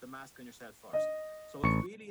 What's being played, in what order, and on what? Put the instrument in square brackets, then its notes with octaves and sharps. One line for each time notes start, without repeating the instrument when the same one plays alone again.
[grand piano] D#5
[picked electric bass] A1 [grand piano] C#6 C#7